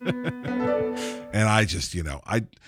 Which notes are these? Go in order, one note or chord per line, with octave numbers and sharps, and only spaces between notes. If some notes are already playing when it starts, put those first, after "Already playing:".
Already playing: B3
B3
A4
D5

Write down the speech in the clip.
and I just, you know, I